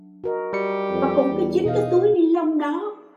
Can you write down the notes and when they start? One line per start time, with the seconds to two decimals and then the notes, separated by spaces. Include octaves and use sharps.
0.24 F#4 A#4 D#5
0.53 G3 G4 C#7
0.90 F2
1.29 E2
1.65 B2 D#4 F5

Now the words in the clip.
Và cũng cái chính cái túi ni lông đó